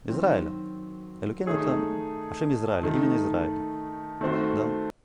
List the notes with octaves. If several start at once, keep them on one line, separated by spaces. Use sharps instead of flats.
D#3 F#3 C4
D#3 A3 D#4 G#4 C#5
D#3 A3 D#4
D#3 A3 C4 F#4 C5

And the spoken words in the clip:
Израиля. Элокин это Ашем Израиля, именно Израиля. Да?